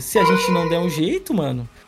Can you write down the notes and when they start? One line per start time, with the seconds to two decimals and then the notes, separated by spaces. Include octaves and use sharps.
0.16 B5
0.20 A#4
0.25 C6
0.29 B4